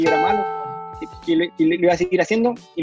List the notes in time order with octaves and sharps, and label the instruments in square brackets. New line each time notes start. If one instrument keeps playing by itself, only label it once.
[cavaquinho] A4 G5